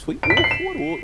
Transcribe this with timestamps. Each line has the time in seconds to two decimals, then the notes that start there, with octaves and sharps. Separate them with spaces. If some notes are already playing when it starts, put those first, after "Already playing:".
0.23 D7
0.30 B6
0.37 F#7
0.44 C7
0.51 E7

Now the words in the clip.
Foi horroroso.